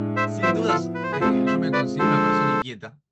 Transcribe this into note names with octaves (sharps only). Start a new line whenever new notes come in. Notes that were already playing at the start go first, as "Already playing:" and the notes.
Already playing: A2 G#3 D4
C5 E5
F3 B3 E4 C5 E5
F4 A4
B4
C5
G#4 B4
C3 G#3 C4 F4 A4 C5
C5 E5
B4 D5
D3 F3 G#3 A4 C5